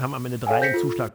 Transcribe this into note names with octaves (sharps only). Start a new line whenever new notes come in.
A4 C#5 F5 G5 G#5
C5 G6 A#6 B6 C#7
F4 A4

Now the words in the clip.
haben am Ende drei den Zuschlag